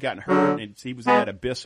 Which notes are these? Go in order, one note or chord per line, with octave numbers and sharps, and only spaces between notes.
D3 F#3
G#3 B3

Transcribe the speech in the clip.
gotten hurt and he was in that abyss